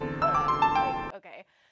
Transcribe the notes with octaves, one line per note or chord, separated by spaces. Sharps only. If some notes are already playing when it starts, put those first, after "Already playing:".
Already playing: E2 D3 C4 A4
E6
D6
C6
A5
G5